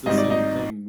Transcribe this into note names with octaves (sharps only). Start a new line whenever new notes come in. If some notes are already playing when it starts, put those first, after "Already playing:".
G#1 G#2 G3 C4 D#4 D#5
D5
D#4 D#5